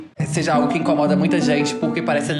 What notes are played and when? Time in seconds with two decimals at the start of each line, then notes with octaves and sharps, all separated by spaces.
0.20 D#3
0.35 D#3
0.54 B3
0.70 F5
0.86 D4
1.06 F#3
1.29 D4
1.41 B3
1.60 A4
1.83 A#3